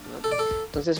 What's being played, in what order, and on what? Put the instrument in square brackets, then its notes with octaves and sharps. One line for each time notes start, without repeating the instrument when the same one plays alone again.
[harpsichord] A4
D5
A4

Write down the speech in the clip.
¿no? entonces